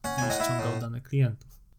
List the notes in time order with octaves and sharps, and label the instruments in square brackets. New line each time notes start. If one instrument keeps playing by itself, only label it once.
[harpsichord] C#4 F#5
A2 G#5
D#5 F#5
E4
A2